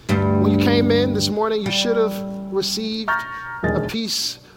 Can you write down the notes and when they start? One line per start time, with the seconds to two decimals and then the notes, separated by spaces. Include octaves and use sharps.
0.09 D2 G2 G3
1.66 G3
3.08 A#5 C#6 F6 G6 A6 A#6
3.63 E1 D#2 G#4 D#5 A6